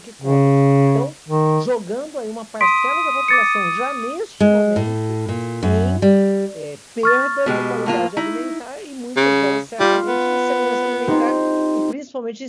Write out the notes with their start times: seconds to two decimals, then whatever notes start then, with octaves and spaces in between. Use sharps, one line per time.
0.22 C#3
1.28 D#3
2.61 C6 D#6 B6 D7
3.28 D6 A6 C#7
4.40 G#3
4.76 A2
5.29 A#2
5.63 F#2
6.02 G3
7.03 C#6 F6 A6
7.46 B2 G#3 G4
7.86 A2 A#3 F4
8.17 D#4 E4
9.17 C#3
9.80 G3 F4
10.07 B3
11.08 C4 D#4 G4